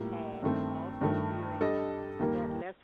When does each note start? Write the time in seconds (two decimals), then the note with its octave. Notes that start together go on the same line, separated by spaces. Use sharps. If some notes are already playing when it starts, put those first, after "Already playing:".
Already playing: A2 G3 A#3 F4
0.43 G2 D#3 A3 C4
1.01 G2 D#3 A3
1.61 G3 D4 A4 D#5
2.19 D#2 D#3 G3 A#3